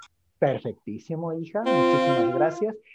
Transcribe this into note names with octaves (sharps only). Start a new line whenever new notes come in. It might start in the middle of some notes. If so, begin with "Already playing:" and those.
C4 F4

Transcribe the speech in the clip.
Perfectísimo, hija. Muchísimas gracias.